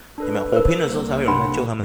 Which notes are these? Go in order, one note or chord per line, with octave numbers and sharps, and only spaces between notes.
D4 A4 B4
A#4 C5
C2 A#3 E6
C3 A#3 D4 F#5 B5 C6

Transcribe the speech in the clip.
有没有火拼的时候才会有人来救他们？